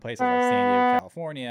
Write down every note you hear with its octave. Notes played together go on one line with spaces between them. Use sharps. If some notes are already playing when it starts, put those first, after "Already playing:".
B3